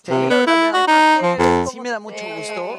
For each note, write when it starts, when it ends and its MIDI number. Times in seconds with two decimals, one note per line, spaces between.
0.10 0.26 48
0.30 0.45 59
0.47 0.68 64
0.74 0.85 66
0.88 1.18 63
1.23 1.33 53
1.39 1.63 41